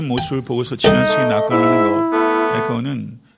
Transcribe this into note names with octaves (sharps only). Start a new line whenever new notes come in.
G5
C2 D#4 A4 D#5
A3
G#2 E4 E5
A3 B3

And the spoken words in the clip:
모습을 보고서 지나치게 낙관하는 것, 그거는